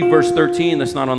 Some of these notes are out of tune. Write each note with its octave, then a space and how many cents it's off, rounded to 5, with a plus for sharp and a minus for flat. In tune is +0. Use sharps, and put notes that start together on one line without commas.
F4 +10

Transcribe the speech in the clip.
verse 13, that's not on